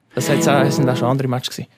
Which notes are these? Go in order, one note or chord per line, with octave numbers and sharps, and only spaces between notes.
A#2 E3 F#3 G#3 A3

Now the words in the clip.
Das sind auch schon andere Matches.